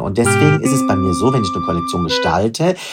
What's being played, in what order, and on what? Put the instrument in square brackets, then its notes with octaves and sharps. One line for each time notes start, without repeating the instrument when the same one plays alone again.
[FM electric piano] G#2 B2 F6 [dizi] G4
[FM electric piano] C4 [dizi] D6
[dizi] B4